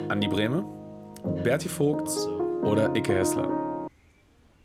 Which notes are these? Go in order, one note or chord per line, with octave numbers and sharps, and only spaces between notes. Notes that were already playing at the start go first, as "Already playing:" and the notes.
Already playing: G#2 D#3 F4
D#4
F2 D#3
D#4
G#4
F4
F2 C#3 F3 D#4
F4
F4
D#4
C#4
D#4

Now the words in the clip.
Andi Brehme, Berti Vogt So. oder Icke Hessler.